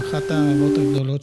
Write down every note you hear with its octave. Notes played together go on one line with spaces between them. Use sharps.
G4 G6
D4
G4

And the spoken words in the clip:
אחת האהבות הגדולות